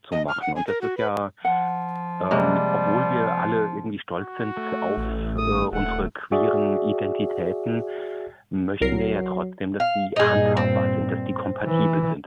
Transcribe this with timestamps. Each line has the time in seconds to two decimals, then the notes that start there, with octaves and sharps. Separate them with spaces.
0.12 D#5
0.28 F6
0.42 F#5
0.56 G#5
0.67 A#4
0.81 F#4
0.97 B4
1.45 F3 F#5
2.31 C3 G3 G#3 A#3
4.17 F#4
4.57 A3
4.97 A1
5.38 D#6
5.73 D#1 A3 F#5
6.32 F#4 G#4 D5 E5
8.81 C2 F#3 A#4 C7
9.80 F5
10.16 G2 A#2 D#4 G#4
10.57 C4
11.63 E3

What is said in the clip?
zu machen. Und das ist ja, ähm, obwohl wir alle irgendwie stolz sind auf äh, unsere queeren Identitäten, möchten wir ja trotzdem, dass die handhabbar sind, dass die kompatibel sind.